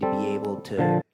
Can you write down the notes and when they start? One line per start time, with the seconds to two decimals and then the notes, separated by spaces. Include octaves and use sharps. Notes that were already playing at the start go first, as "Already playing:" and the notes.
0.03 G3 C4 A4
0.78 A#2 D3 F3 A5